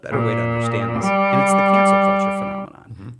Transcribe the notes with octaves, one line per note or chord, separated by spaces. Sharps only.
A#2
G3